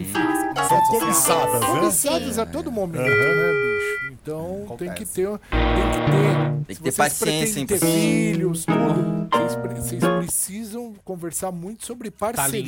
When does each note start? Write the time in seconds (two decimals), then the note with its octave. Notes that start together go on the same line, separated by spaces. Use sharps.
0.15 D#4 E4 G4 G#4
0.56 C#4 A#4 E5 F#5
0.69 A5
0.99 B3 E4 C#6
1.25 D4 A4 B4
1.61 B3 C4 G4 C6
3.05 G#4 F6 B6 D7
5.53 A1 A#2 D#3 E3
6.07 D3
7.82 E3
8.68 E3 G#3 D#4 E4 A#4
9.32 B2 A#3 A#4 D5 A#5 C6
10.02 F3 A#3 F4 G#4 C#5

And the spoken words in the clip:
enfim. final. Ah, São cobiçadas, né? Cobiçadas a todo momento, Aham. né, bicho? Então tem que ter. Tem que ter. Tem que ter vocês paciência, hein, ter Sim. filhos, tudo, Porra. vocês, pre- vocês precisam conversar muito sobre Tá parceria.